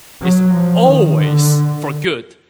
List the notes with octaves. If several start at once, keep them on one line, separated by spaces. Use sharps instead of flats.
F#3
F3
D#3
D3